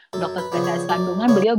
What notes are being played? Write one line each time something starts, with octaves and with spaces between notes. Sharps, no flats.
F#2 A4
B4
C#3 F3 B3 D4
C#5
F#2 D5
C#3 B3 D4 C#5